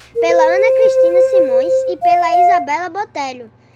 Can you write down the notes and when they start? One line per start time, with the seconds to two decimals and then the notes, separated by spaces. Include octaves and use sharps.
0.16 A#4
0.30 C5
2.02 F5
2.32 F5